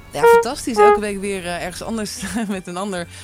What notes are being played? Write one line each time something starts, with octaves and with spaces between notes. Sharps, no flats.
A#4
G#4